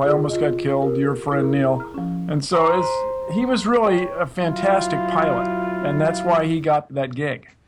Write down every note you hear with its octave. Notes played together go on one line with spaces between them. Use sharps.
C#3 F4 G#4
F4 D#5
G4 A#4
E4 G#4 A#4
A#5 F6
F3 C#4
C5 A#5 C6
C#5 G5
F#3 E4 F4